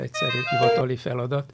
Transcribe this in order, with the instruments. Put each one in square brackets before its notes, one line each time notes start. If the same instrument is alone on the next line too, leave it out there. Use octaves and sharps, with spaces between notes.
[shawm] D#5
C5
F5
[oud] A#3